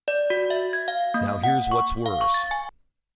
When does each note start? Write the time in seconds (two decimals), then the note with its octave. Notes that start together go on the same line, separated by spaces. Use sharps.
0.08 D5
0.30 F#4
0.50 E5
0.73 G#6
0.88 F5
1.14 A#3
1.43 F#5
1.71 C#6
2.06 F5
2.21 C#6
2.34 A6
2.51 G#5